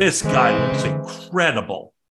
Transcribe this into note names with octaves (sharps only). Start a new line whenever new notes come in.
D#3 E3 G#3 C4
D3
C3
C#3
D3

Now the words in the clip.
this guy looks incredible.